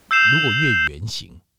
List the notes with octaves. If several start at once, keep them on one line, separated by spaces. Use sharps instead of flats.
E6 G6 C7 E7 F7